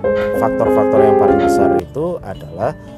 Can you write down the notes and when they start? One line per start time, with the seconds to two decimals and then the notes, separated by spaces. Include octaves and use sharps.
0.03 G#3 C5
0.34 C4 C5
0.65 C4 G#4
0.96 G#3 G4
1.27 C#4 F4
1.43 F4
1.58 C#4 G4